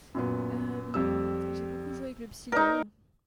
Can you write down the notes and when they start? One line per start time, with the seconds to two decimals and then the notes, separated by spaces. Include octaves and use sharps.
0.15 F#2 A#2 B3
0.94 F2 G3 E6
2.52 D#4 A#4 B4 D5 A#5